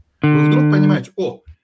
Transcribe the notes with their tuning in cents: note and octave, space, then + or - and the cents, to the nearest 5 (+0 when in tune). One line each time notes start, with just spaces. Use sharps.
D3 +35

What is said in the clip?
вы вдруг понимаете, о,